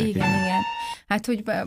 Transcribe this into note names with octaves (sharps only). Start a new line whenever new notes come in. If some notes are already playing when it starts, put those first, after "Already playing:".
A5
A#5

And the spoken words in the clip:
Igen, igen, igen. Hát, hogy